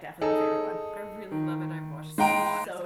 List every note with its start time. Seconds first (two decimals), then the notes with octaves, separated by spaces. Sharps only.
0.21 D#4 G#4 A4
1.31 D#3
2.18 G#3 F5 G5 A#5 D7